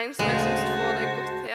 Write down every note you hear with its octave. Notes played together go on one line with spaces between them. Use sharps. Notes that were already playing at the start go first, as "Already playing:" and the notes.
D2 C#3 G#3 F#4 C5 A5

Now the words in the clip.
en som jeg syns får det godt til